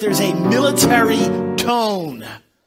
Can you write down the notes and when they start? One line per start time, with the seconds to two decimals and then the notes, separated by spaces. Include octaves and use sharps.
0.06 D#3 G3 C4 E4
0.44 B2 G3 B3 D4
0.81 F#2 D3 F3 A#3
1.19 G2 D3 F#3 A#3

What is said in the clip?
there's a military tone